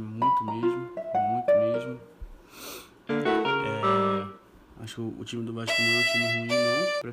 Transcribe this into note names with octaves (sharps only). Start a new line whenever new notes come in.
B5
A#5
F4
E5
F#5
D5
A#4
D3 A#3
A3 E4 F#4 A#4 F#5
C#3 A#4 F6 D7
G3 D6 E6
E5
D5